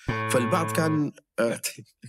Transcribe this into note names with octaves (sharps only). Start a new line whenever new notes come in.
A2